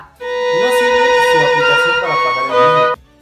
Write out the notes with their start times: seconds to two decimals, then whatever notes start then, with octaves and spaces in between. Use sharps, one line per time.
0.25 B4 A#5
1.61 F6
2.06 C#6
2.50 B4 D#5